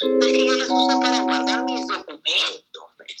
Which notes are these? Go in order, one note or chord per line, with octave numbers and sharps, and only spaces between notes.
C4 E4 G#4 A4 C5 C#5
C4 E4 C#5 F#5 A#5